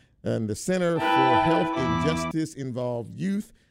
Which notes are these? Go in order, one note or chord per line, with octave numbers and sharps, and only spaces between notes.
E4 B4 G5 A5
E2 E4 D6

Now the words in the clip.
and the Center for Health in Justice Involved Youth